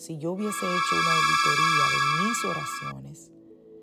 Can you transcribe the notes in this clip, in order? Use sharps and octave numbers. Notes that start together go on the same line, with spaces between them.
C#6 D6 E6 G#6 D7